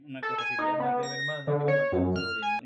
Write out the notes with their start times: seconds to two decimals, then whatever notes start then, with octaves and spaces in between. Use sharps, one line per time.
0.22 A4
0.38 G#5
0.59 D#4
0.80 B3
1.03 A#6
1.47 D3
1.68 C#5
1.92 F#2
2.16 F6
2.42 G#5